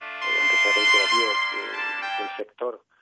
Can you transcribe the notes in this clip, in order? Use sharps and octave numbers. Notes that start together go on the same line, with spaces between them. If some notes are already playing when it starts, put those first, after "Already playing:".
Already playing: A3 D4 F4
C6
G3 A#3 D4
A5
G5